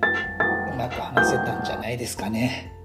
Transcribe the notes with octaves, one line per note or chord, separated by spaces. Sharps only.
A6
A6
G6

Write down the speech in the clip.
うまく話せたんじゃないですかね。